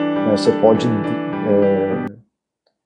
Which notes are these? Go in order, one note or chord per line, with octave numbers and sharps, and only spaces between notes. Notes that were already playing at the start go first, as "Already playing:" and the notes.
Already playing: E3 G3 D4 A4
G3
A4
E3
D4
G3
G4
B2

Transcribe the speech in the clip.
Né? Você pode é,